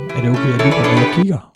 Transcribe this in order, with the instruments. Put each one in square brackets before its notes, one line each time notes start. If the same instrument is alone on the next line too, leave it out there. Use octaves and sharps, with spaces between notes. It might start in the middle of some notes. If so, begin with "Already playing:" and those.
Already playing: [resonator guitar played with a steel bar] G4 B4
E3
A3 C#4
E3 A4 C#5
B4 D5
B3 D4 A4 C#5
G4 B4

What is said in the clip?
er det okay, jeg lige går med og kigger?